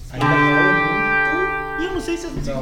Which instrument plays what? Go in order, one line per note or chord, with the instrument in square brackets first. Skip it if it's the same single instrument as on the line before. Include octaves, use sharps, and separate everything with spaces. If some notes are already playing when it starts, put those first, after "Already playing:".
[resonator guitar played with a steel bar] D3 [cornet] G4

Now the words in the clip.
Ainda rola muito. E eu não sei se Não.